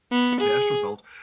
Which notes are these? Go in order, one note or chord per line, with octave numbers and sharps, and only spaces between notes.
B3
G#4